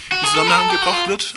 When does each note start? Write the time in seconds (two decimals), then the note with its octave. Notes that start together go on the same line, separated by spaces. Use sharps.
0.12 F#4
0.24 G#4
0.35 A4
0.47 A#4
0.58 A4
0.70 G4
0.82 F#4
0.93 F4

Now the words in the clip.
in Zusammenhang gebracht wird.